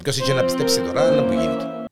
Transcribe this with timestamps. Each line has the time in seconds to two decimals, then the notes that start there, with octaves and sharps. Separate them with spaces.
0.20 F3 C4 C5
0.59 A#4
0.97 E3 A#3 C#4 C5
1.36 E5